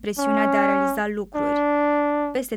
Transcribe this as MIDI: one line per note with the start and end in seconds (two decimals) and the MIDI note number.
0.19 0.95 61
1.36 2.37 62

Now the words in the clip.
presiunea de a realiza lucruri. Peste